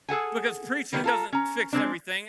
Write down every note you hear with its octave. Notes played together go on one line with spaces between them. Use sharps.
G#4 A4 F#5 G#5
D#3 G3 A#3 B3
F4 A4 A#5
C#4 A#5
G#3 A#3 C4 D4